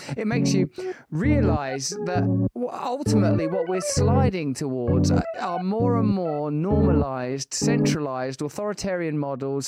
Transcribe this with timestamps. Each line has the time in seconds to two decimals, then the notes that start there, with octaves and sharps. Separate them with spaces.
0.32 C#3 F#3 A3 C#4
0.78 F#4
1.24 E2 B2 A3 D4
1.46 A4
1.69 F#5
1.92 G#4
2.15 A2 F#3 C#4
3.06 A2 G#3 D4 A4
3.20 E5
3.30 D5
3.41 C#5
3.52 B4
3.67 F#5
3.75 E5
3.82 D5
3.89 C#5
3.97 F#2 C#3 G#3 B4
4.88 F#2 D3 F#3 B3 D4 C#5
5.11 B4
5.25 E5
5.34 F#5
5.80 A2 F#3 C#4
6.25 E5
6.70 E2 D3 A3 C#4 A4
7.61 D3 G#3 B3 D4 G#4